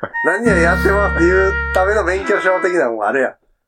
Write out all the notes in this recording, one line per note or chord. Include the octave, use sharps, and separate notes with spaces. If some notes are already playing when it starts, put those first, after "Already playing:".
A#5
C#2 F3 B3 A#4
E4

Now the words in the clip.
何ややってますって言うための免許証的なもんあれや。